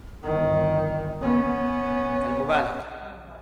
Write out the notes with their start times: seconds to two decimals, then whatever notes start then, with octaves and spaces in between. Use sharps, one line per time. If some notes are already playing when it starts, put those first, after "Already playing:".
0.23 G1 D#3
1.21 B3 C#4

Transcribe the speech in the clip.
ضرب المثال أو التحقيق المبالغة.